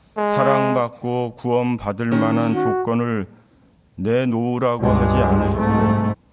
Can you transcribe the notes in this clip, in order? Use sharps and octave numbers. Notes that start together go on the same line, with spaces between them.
G#3
D#3 C#4
F#4
C#2 G2 G#3
C2 G#2 A3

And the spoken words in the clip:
사랑받고 구원받을 만한 조건을 내놓으라고 하지 않으셨고